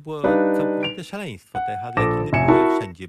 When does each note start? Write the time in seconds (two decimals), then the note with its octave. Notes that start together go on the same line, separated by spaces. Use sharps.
0.24 G3 D4 D#4 B4 D5 F5
0.83 D7 F7
1.55 F#5
1.97 A#1 A4 C5 D6 A#6 E7
2.33 F1 E5 G#5 C#7 E7
2.48 E4 F#4 A#4 A5